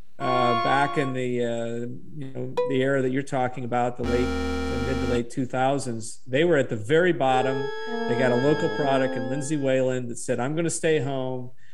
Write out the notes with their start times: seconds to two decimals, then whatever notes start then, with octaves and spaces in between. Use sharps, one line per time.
0.22 F4 C#6
2.57 B4
4.04 D2 C4 A#4
7.30 G#4 A4 G#6
7.88 A#3
8.41 G#2
8.79 C4